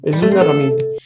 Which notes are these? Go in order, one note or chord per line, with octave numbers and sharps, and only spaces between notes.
G3
A3
C4
A4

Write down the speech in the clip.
Esa es una herramienta.